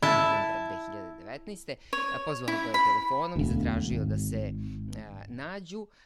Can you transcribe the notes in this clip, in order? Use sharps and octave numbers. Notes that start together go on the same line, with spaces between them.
E4 A5
C#5
E4
B5
E1 D2
G#1